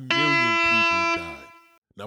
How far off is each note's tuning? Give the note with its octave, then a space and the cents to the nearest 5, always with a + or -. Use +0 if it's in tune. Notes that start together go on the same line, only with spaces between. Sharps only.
E4 +35